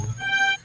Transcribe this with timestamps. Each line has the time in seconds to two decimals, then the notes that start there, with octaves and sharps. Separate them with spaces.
0.22 G5